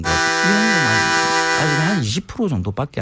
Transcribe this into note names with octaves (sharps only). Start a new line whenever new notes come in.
E3 G4 B4